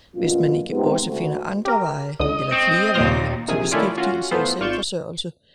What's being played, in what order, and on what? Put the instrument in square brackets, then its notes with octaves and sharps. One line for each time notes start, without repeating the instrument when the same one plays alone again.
[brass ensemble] A#1 F#2 B2 F4
G#2 C3 B3
D2
[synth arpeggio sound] G4 A#4
[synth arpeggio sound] C#2 D3 D#6 [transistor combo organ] D#5
[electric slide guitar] C4 [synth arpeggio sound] C#6
[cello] D#2 A#2 [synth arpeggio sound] C6 F6 A#6
[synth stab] A#1 C3 D#3 G#4 G#5 D#6
D#3 A3 C#4 E4 F4 D5
C#4 F4 F#4
E3 A3 B3 F4 C5
G#1 F4 D5 C#6 G6 E7